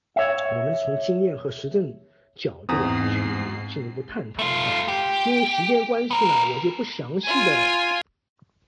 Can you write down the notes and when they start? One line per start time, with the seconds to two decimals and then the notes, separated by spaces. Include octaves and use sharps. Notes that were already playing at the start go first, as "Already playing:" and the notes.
0.16 C#5 E5
2.69 E2 G#2 C4 A#5 D#6 C7
4.39 A3 F4
4.88 G4
6.11 B3 A#4
7.24 F4 G#5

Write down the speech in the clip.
我们从经验和实证角度啊，去进一步探讨啊。因为时间关系呢，我就不详细的